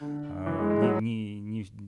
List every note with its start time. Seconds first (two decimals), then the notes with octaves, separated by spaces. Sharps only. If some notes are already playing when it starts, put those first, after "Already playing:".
Already playing: D3
0.46 E3
0.59 G#3
0.70 G#3
0.82 F#3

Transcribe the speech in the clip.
а, не, не, не,